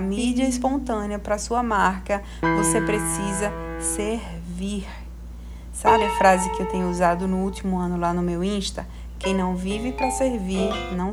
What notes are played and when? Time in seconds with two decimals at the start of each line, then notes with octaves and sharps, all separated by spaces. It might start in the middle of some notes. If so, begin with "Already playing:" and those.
0.18 B3
2.43 E3 B5 G6 C7
5.87 A4 A5 A#5
9.24 C#5 B5 C6
9.71 C#3
9.98 G5 A5
10.55 F3 G3 A3
10.71 B3 F4 C5 D6 F#7